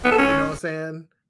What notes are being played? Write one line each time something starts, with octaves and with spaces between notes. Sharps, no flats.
B3
A4
C#4